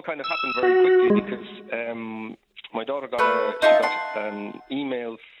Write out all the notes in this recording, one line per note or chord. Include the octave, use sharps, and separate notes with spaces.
E6
F#4
G#3
A3 B4
D#4 F4 E5 A5
F#5 A5 C6